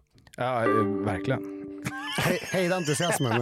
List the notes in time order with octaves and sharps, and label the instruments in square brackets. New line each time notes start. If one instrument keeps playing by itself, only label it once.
[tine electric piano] D4 [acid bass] G4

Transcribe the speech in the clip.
Ja, eh, verkligen. He hejda entusiasmen.